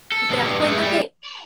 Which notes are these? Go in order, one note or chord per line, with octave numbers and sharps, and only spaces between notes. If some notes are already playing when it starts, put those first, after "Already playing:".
A4
G2 B2
G2
G#3 A3
G3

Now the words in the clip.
y te das cuenta que